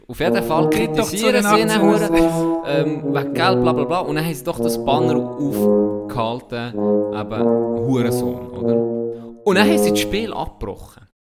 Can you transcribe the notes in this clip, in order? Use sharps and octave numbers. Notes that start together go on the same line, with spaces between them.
A#2
D#3
E3
E3
E3
D#3
C#3
B2
A#2
B2
G#2
G#2
A#2
B2
A#2
G#2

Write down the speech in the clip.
Auf jeden Fall kritisieren sie ihn 18 hure, ähm, wegen Geld, bla bla bla. Und dann haben sie doch das Banner aufgehalten, eben Hurensohn, oder? Und dann haben sie das Spiel abgebrochen.